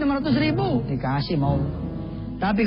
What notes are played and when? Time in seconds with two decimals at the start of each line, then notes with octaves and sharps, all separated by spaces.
0.21 F#1 C#2 G2 B2 D3 A#3
1.39 A#1 D#2 G#2 D3 D#3 F3
1.77 G1 G#2 E3